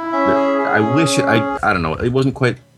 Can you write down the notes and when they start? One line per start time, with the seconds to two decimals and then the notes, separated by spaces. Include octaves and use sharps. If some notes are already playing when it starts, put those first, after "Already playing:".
Already playing: E4
0.12 C#4 E5
0.35 G#4
0.59 G#4
0.82 C#4
1.04 C#4
1.27 G#4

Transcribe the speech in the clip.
the, I wish I, I don't know, it wasn't quite